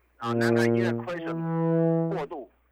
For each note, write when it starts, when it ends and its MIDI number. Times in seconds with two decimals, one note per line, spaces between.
0.25 1.00 46
1.11 2.21 52